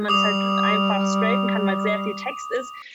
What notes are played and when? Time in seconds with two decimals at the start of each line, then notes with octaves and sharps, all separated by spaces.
0.08 G3 D6 D#6 F7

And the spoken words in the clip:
man das halt einfach scrapen kann, weil es sehr viel Text ist,